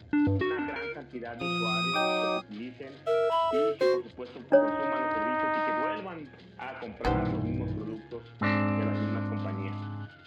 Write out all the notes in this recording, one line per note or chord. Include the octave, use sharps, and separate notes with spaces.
D4
G2
F#4
D4
A#4
F3 D#6
F#3 D#4 G5 D6
A#4 E5
B5
A4
F#4 C5
D4 D#4 C#5
B1 G2 A#2 D#3 E3 B3 G4 C5
G#2 C4 D4